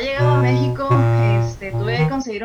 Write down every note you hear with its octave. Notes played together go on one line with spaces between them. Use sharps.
B2
B2
A#2
A#2
B2
D#3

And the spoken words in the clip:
llegado a México, este, tuve que conseguir